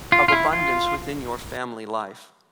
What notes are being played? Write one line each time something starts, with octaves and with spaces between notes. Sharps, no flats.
F4
F4
E4
F4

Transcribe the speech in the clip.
of abundance within your family life.